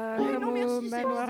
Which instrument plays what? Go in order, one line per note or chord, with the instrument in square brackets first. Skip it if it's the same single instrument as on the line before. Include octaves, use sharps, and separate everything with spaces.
[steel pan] A#3 C#4 G4 G#4
C5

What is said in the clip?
Euh, Ouais, comme non, au merci, c'est Manoir.